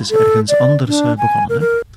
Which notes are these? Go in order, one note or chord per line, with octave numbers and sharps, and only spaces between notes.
A4
D5
D4
G#5
A#4
A#4